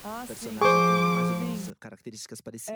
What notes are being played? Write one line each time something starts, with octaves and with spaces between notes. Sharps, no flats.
F3 G#4 C5 C#6 D6